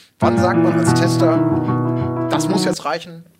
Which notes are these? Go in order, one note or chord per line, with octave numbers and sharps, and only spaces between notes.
A#2
A#2
E3
E3
B2
B2
E4
D#3
B2
B2
E4
B2
E4
D#3
F#3